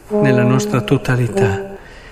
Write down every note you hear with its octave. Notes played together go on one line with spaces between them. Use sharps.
G#3
G3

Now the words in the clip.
nella nostra totalità.